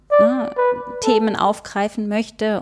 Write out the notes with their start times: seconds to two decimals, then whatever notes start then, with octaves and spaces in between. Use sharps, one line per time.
0.11 D5
0.57 B4
1.04 A4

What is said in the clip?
ne, Themen aufgreifen möchte.